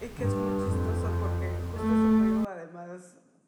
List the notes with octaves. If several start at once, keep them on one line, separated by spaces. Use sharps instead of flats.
G2
F2
A3